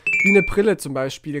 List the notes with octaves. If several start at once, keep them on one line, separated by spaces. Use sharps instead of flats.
E7
D7
C#7
D7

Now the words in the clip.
wie eine Brille zum Beispiel.